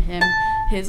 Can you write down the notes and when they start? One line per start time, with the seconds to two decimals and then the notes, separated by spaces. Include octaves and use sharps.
0.21 A5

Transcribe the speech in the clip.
him his